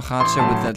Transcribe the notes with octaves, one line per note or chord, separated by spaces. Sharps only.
A1 C6
A2 F#3 A5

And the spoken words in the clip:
Makhachev with that